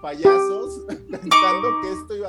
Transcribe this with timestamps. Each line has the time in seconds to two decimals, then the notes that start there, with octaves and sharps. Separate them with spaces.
0.25 G4
1.31 D#4 C#6 D6